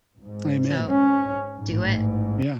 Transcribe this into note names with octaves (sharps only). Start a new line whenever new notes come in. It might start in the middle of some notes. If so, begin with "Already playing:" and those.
G#1 G#2
C#4
A1 G#2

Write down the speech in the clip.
Amen. So do it yeah.